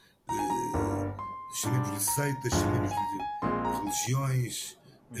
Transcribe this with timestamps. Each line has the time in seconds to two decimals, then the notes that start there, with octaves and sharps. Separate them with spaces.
0.29 A#5
0.39 G#5
0.50 A#5
0.73 G1 G2 D3 G3 A#3
1.19 C6
1.63 G#2 G3 D4
2.08 A#5
2.52 G1 G2 F3 G#3
2.91 G#5
2.97 A#5
3.20 G#5
3.42 A#1 A#2 G#3 C4 C6
3.65 A#5
3.87 G#5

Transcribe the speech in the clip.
eh, chamemos-lhe seitas, chamemos-lhe religiões